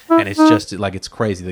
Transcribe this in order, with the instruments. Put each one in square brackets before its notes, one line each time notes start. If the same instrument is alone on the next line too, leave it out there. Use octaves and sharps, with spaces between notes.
[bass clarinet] E4
D#4